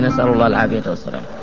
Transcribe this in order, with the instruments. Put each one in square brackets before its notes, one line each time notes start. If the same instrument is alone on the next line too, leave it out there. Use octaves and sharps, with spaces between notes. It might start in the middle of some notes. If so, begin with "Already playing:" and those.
Already playing: [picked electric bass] D3
G1 C4
G1
G1